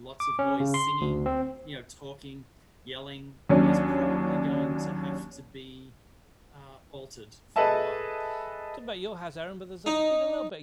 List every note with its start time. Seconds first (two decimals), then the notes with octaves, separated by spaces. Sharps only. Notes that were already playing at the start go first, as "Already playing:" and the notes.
0.20 D6
0.39 C#4
0.60 C#3
0.74 C6
1.01 D2
1.26 C4
3.49 D#2 F#3 C#4 D4
7.56 G#4 A4 B4 D#5 E5 A5
9.86 D#4